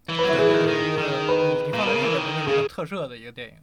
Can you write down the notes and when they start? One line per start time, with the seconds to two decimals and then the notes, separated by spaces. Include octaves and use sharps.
0.09 E3
0.19 F#3 B4
0.29 E4
0.38 E3 G#4
0.54 D#3
0.68 D#3
0.98 D#3
1.29 B4
1.73 A#2
1.80 B2
1.87 C#3 A#4
2.03 E3
2.18 D#3
2.47 C#3 G#4